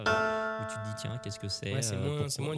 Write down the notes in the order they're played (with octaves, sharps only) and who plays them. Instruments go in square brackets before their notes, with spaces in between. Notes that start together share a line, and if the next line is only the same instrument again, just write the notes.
[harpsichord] A3 [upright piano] F6